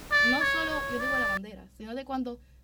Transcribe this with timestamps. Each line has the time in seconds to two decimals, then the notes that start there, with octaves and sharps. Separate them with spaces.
0.12 D5
0.41 C#5
0.70 C#5
1.00 D5